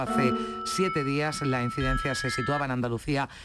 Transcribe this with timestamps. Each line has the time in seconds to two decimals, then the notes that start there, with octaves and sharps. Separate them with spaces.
0.07 A3 A#3 F#4 E6
0.86 C#7
1.80 E6 G#6 G7
2.27 A6 C7